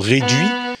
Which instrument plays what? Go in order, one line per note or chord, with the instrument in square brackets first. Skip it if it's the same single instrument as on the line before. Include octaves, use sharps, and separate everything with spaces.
[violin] B3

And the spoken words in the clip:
réduits,